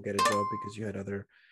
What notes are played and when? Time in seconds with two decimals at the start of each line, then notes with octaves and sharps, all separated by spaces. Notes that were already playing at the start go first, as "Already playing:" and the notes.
0.19 C5
0.25 D5
0.32 C6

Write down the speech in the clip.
get a job because you had other